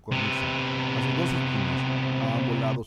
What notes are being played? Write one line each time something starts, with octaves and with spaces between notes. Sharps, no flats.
C3 B3